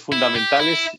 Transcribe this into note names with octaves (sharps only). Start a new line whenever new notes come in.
E4
G4
E4